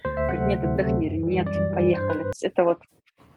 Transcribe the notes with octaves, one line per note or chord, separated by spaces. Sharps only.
D2 C5
E5
C3 F#3 A3 F#5
D2
C3 F#3 A3
F#2
E3 G3
F#2 D5
E3 G3
G2 C5
B4